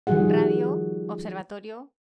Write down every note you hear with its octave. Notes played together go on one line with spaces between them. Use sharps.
D#3 F3 G3 F#4 G#4 F#5